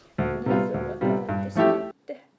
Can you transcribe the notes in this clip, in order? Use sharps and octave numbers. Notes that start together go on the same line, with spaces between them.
D2
C3 G3 B3 F4
D2
C3 G3 B3 F4
G2
F3 A3 E4 G4